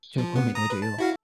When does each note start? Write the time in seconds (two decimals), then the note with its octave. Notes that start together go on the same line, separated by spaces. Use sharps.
0.18 F3
0.36 B3
0.55 A#5 D#6
0.70 B4
0.82 A5
0.98 E4 F#4 F5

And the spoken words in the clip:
就过没多久又